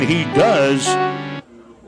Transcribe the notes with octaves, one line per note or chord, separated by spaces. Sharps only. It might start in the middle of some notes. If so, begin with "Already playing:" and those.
Already playing: A2 E3 B3 D4
D3 G3 C#4 G4
F#4